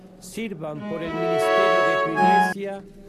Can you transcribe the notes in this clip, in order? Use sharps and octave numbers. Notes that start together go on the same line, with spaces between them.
G#3
E4 F#4 A4
C#5
F#3 G#3 G#5